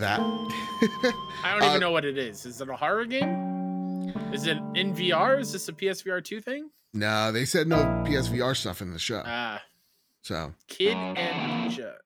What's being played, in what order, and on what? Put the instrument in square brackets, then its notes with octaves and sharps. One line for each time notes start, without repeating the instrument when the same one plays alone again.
[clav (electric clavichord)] A3 A#3 G5 [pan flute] C6
[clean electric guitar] F#3 C#4 G5
D3 G3 A3
[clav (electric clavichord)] A#1 E4 D#5 F5
[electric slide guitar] F#2
F2 D4 F#5
F2 B2 G#3 A#3 G5
F2 A#3 E4